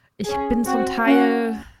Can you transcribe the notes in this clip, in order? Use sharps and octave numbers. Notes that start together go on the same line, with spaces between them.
C#4 G#4
C4 F#4
C#4 F#4 F#5